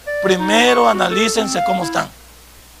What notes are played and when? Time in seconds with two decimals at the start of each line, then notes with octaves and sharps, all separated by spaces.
0.07 D5
0.39 D#4
0.67 C#6
0.94 F#4
1.11 A4
1.36 C4
1.57 F5
1.82 E4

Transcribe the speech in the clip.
primero analícense cómo están.